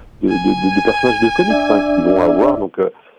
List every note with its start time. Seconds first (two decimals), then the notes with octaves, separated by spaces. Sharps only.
0.29 G#5
1.50 D4 D5 E5